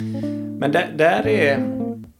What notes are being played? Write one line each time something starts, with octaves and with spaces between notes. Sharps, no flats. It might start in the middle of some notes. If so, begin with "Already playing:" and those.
Already playing: A2
C#4
D4
C4
A2 C#4
C4
A#3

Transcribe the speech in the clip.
Men där, där är